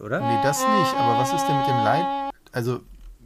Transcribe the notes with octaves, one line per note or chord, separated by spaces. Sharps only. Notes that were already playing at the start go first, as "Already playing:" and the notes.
C#4
C4
C#4